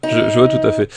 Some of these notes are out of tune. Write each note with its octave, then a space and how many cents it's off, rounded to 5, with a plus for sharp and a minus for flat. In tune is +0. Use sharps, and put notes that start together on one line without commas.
D#4 +25